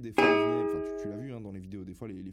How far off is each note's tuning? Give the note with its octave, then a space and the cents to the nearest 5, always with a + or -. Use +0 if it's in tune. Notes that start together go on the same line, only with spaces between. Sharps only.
D#4 +45 G#4 -30